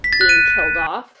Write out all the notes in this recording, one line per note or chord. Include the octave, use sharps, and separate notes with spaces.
B6
A6
F#6
D#7